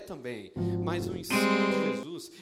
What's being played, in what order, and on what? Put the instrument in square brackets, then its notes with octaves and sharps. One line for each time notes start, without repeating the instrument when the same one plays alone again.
[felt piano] G#1 F3
[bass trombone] F1
[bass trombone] G3 [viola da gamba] G#3 C4 [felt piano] D#7
[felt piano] B4